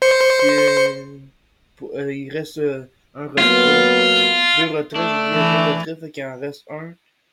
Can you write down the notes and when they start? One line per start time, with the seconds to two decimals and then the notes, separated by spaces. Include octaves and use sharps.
0.02 C5 C#7
3.38 F#3 A#3 B3 F4
4.95 A3 D4
5.33 E3